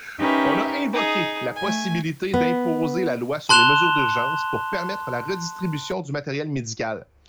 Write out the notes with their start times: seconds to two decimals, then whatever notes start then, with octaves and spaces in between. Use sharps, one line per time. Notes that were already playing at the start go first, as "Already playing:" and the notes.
0.17 C#4 D#4 G4 A#4 B4 E5
0.92 D#4 G#4
1.57 A3 G#5
2.34 B3
3.49 A5 C6 F#6 E7 F7 G7